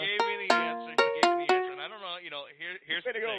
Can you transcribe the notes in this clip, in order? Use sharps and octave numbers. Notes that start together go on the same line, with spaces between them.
A#4
A#3 F4
A#4 C#5
F4
F#4